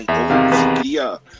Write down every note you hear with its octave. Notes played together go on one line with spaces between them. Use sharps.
E2 E5
C3 D#3 F5
E2 B4